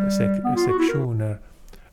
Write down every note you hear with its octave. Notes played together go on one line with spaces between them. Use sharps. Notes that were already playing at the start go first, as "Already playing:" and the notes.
Already playing: G3
B3
F4
F#4
E4
A#4